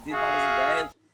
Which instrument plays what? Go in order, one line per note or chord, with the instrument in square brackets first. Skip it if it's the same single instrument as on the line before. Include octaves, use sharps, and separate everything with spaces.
[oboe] F#4 [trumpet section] G#4 E5 F5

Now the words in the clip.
ver novas ideias,